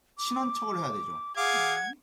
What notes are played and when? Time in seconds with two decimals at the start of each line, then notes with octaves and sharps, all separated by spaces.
0.18 D6
1.37 G#4 F5 F#5 D6 G#6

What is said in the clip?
친한 척을 해야 되죠. 네.